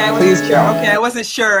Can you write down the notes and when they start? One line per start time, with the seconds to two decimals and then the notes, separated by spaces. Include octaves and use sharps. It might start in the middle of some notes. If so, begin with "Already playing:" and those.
Already playing: D3 G#3 B3 C#4 E5
0.20 A4 C#5
0.51 E3 A3 C#4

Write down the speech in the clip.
I wasn't sure. Okay, I wasn't sure.